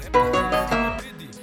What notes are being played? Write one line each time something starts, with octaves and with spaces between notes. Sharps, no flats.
B2 B4
F#3 C#5
B2 D#5
A#3 E5